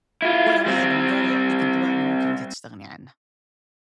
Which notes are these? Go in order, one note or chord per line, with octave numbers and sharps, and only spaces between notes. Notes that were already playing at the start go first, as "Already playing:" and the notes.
E4 F4
G3 C4